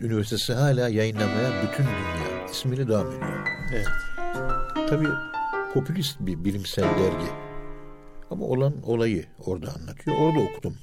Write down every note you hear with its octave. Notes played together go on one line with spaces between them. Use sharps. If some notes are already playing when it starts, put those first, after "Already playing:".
D#3 F#3 B3 D4 E4 E5 F#5
E2 G#2 G#3 D#4 B4
F#2
C3
G1
B6
F6
F4
C3
E6
D#4
F6
A5
G4
D3 F3 G#3 D#4 E4
A4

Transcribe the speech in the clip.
Üniversitesi hala yayınlamaya bütün dünya ismini devam ediyor. Evet. Tabii popülist bir bilimsel dergi. Ama olan olayı orada anlatıyor. Orada okudum